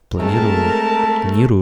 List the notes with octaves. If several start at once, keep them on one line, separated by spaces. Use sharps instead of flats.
G#3 A3 C4 A#4 A5